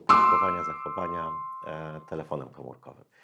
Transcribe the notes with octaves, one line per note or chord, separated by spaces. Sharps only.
C6 D6 E6